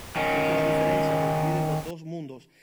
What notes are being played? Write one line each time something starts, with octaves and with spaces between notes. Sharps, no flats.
D#3 C#4